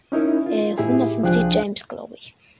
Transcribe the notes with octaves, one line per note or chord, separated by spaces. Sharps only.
C#4 D#4 E4 A#4
F4
A2 E4 G4 G#4
C2 F3 D4 G#4 G5 F#6